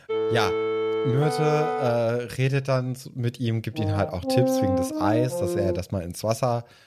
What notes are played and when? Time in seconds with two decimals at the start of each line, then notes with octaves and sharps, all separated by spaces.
0.10 A2 A4
1.21 B3 A4
3.74 D#3
4.23 C4
4.90 D#4
5.30 F3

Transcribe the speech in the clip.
Ja, Myrte äh, redet dann mit ihm, gibt ihm halt auch Tipps wegen des Eis, dass er das mal ins Wasser